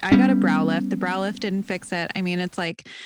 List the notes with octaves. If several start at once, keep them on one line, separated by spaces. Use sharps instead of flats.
G3 B3 C#4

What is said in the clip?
I got a brow lift. The brow lift didn't fix it. I mean, it's like,